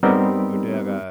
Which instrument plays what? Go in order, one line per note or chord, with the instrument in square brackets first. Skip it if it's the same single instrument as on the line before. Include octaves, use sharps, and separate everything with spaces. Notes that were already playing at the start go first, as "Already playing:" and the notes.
[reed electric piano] G3 B3 C4 D#4 G4 A#4